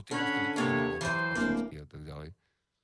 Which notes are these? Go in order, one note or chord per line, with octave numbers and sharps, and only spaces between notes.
D3 C#4 C#5 F#5 B5
C3 A#3 B3 C#5
E3 F#3 C5
D1 A#3